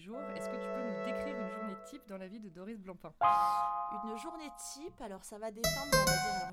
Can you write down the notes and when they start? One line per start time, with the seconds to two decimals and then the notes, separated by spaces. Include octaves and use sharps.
0.15 G3 A4 B4 C#5 E5
3.21 F5 G#5 C6 D#6
5.64 E5
5.93 C5
6.07 F#5